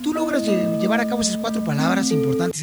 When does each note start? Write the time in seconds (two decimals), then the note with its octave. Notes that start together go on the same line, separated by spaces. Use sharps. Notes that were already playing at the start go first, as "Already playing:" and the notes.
Already playing: B3
0.15 E4 D#5
0.48 A3 D#5
0.80 A3
1.13 A3
1.46 A3
1.78 C4
2.11 A4